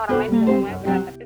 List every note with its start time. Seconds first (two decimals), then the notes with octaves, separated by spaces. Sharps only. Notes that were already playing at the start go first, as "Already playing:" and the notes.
0.09 B3 F#4 A4 C5
0.28 G3
0.47 C4 G4 C5
0.66 F#2
0.85 F#3 C4 G4